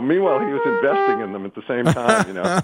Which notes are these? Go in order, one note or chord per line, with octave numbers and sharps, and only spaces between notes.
G#4
A#4
G4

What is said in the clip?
Meanwhile, he was investing in them at the same time, you know.